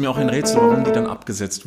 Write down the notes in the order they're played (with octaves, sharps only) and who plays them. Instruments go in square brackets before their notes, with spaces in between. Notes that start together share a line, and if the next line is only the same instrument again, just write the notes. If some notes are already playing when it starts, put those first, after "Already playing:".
[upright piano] A3 A4
A3 A4
A#3 A#4
A3 A4
A3 A4